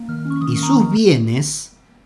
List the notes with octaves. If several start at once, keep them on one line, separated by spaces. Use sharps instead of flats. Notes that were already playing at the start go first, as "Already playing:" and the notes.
Already playing: A#3
D#3 F6
C#4
C#6
D#3 D#6
A#3
A#5
D#3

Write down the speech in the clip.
y sus bienes